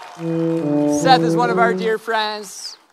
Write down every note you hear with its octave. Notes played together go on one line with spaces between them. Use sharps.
E3
D3
E3
F#3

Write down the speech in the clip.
Seth is one of our dear friends